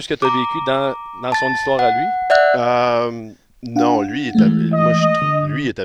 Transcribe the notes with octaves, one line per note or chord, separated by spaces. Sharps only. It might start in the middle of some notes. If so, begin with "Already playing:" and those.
A#5 D6
A5 A6
F#5
D5 E5 F#5 F#6
D4 F5 F#5
E3 G#3 A3
D#5
D3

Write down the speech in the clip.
ce que tu as vécu dans, dans son histoire à lui? Euh, non, lui, il était, moi, je trouve, lui, il était